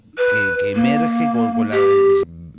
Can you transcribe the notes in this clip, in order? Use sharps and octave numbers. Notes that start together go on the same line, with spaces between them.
B4
A#3
G4